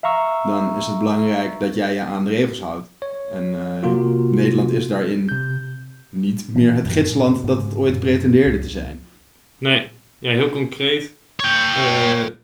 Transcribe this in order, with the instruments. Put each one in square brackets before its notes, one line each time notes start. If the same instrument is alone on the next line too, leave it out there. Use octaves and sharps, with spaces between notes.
[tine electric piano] E5 F5 A#5 C#6 E6
C#5
C3 A#3 F4 F#4
C3 G6
[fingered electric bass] A2 E3 F3
F#2 A#2 D#3
A#2
G#2 C#3 G#3
F#2 A#2
C#2
[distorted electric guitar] C#5 G5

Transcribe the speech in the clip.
dan is het belangrijk dat jij je aan de regels houdt. En uh, Nederland is daarin niet meer het gidsland dat het ooit pretendeerde te zijn. Nee, ja, heel concreet uh,